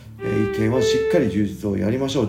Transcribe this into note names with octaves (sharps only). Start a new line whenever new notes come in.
G4
A4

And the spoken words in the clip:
え意見はしっかり充実をやりましょう。